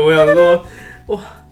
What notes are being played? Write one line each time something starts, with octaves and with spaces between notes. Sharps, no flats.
D#5
D5
C5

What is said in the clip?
我想说，哇，